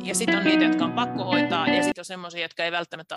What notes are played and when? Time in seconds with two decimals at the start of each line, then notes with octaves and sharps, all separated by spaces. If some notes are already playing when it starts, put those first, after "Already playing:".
Already playing: F#3 B3
0.11 F#3
0.27 F#3 E4
0.45 F#3 D#4
0.63 B3
0.80 B2
0.97 B3
1.15 B2
1.33 B3 D4
1.50 G3
1.67 B3 D4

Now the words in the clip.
Ja sitten on niitä, jotka on pakko hoitaa, ja sitten on sellaisia, jotka ei välttämättä